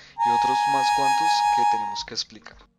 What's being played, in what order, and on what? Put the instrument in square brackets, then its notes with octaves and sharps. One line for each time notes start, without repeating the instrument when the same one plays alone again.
[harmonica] G#5 A#5